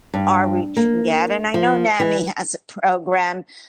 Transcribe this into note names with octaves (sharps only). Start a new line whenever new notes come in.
G2
A#3
F3
E3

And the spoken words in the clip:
are reaching out. And I know NAMI has a program,